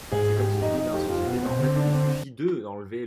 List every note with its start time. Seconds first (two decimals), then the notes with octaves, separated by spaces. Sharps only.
0.12 G#2 G#4
0.37 G4
0.61 F2 D#4
0.78 D#4
0.94 F2 G4
1.05 G2
1.10 F2 F4
1.26 B2 B3
1.42 B2 C4
1.59 D3 C4
1.76 D4
1.93 C4